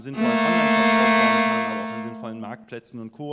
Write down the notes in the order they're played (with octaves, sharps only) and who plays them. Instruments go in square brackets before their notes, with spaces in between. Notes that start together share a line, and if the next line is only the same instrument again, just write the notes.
[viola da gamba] A3 A#3